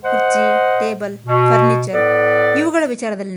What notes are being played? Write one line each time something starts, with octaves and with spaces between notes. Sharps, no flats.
C5 D#5 F#5
B2
A2 B3 A4 B4 D5